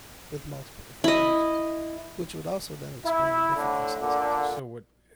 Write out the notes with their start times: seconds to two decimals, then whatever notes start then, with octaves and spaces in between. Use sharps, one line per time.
1.04 E4 D#5
3.05 E4
3.55 A2 D3
3.99 A#2 D3